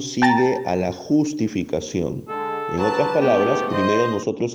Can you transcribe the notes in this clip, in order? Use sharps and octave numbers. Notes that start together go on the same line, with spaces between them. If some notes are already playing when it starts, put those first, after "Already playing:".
G5 A5 A#5 A6
D3 G#3 A4
F#3 G4 B4 A5
F2 G#2 A3 B3 G4
C5 D#5